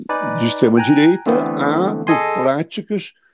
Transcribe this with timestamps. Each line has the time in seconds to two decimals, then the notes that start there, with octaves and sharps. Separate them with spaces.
0.09 D#4 B4 D5 G#5
0.77 G5 G#5 A#5 F#6
1.26 D3 E3 A3 B3 C4
2.07 G#4 A4 D#5 G#5 C6